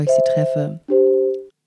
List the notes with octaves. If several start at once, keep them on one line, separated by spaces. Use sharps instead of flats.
C5 E5
D4 G4 C5